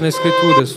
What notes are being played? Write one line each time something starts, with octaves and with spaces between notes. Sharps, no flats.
C5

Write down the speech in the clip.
nas Escrituras,